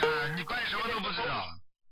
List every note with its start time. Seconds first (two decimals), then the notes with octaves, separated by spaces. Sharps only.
0.03 A#4